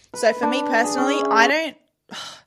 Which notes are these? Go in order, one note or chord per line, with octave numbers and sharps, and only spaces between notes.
B4
D4
G#4
C#4
E5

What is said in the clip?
So, for me personally, I don't.